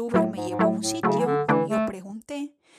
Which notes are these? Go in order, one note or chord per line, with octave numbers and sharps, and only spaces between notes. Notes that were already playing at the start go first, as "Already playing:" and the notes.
A2 F#3 A3 E4
G#2
G#2
A2 F#3 A3 E4
A2
C#3 F#3 A3 E4
E3
D3
D3 E3 A3 E4 B4 D5
A3